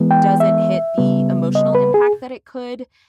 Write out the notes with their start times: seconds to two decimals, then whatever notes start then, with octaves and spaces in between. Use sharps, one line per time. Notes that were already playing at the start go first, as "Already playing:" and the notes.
Already playing: E3 G#3 B3
0.11 G5
0.40 E5
0.98 C#3 G3 B3
1.55 D#5
1.75 B4
1.94 G#4